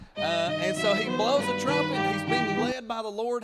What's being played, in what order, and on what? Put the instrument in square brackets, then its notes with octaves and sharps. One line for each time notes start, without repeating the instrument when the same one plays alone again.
[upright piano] G2 [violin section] D#5
[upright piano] D#3 [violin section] D#5
[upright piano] F#3 [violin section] E5
[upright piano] B3 [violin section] C5
[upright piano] G2 [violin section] B4
[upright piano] D#3 [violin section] B4
[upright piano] G2 [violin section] G4
[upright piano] E3 [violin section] G4
[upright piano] B3